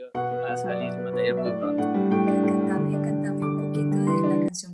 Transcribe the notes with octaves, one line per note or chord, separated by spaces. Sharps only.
B2 F#5
B3
B2 F#5
F#3
D5
B2 E5
B3
B2 B4
F#3
E5
A2 D5
D4
A2 F#5
G3
A2 G5
D4
A2
G3
D3
D4
D3
G3
D3 D6
D4
D3
G3
E3 C6
D4